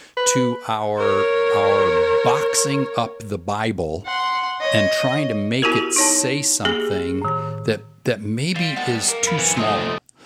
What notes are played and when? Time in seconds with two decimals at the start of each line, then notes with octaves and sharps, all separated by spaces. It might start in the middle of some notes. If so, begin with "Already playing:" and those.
0.17 B4
0.98 A#4 C#5
4.05 F#5 C6
4.61 C#5 D#5
5.62 B3 E4 F#4 G4 A#4
5.96 D#4 C#5 A5
6.65 A#3 G4 G#4
7.22 A2 D#3
8.56 G3 F4
8.76 G#3 B3 F#5 A5
9.08 A#3 A#4
9.24 F#2 B3 F5 B5
9.38 C3 E3
9.57 F3 A3 A#3 C4 A4 D#5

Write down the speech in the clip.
to our our boxing up the Bible and trying to make it say something that that maybe is too small.